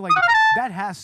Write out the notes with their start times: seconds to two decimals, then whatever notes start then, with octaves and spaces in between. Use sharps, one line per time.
0.10 D#6
0.16 F#5
0.22 F5
0.28 A#5
0.34 A5